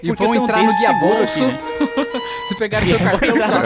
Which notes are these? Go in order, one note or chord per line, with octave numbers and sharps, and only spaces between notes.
G#5
G#5 A5
D#4
A#4
B5